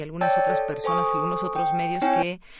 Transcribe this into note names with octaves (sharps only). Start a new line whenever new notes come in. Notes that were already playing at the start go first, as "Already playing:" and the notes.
C#5 D5 G5 A5 E6 A6
A4
A4 C5 G#5 C#6 D#6
G5
C4 D#4 E4 C#5 G5 G#5